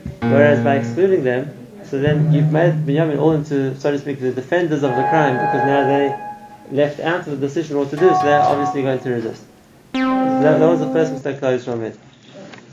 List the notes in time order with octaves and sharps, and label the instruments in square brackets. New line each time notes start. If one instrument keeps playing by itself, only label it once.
[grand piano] A#2
[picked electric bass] D3 D#3
[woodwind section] B2 D3 A3 G#5
[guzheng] E3 F3 F#4 D5
A2 B3 F#4 G#5
A#3 B3 C#4 F4 G4
[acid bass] C4